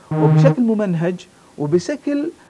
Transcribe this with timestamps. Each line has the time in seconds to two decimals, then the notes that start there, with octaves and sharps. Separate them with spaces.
0.11 D#3